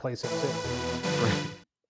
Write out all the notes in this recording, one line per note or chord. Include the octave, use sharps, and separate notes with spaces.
A2 E3 B4
E2 B2
G2 D3 F3 B4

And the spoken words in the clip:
play SimCity. Right.